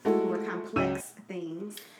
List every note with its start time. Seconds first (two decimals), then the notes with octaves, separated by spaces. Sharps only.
0.05 G#3 A3 E4 F#4 A4
0.76 C#2 F#3 E6 D#7